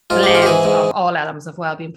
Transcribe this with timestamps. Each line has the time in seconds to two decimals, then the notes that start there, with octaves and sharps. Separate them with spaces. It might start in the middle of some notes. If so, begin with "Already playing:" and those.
0.10 G#2 F4
0.23 G#2 G4
0.34 F4
0.42 G4
0.46 E3 G#4
0.65 G#2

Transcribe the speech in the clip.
blend of all elements of well-being.